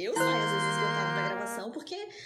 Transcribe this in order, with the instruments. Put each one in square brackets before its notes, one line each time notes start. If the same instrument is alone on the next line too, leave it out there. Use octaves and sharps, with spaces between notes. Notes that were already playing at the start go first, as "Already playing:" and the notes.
[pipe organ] D#3 F#6 G6 [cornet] A#3 [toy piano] E4 C5 [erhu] C6